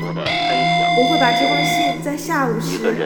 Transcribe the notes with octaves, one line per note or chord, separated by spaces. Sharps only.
E5 F5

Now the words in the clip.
多的猜想。我会把这封信在下午时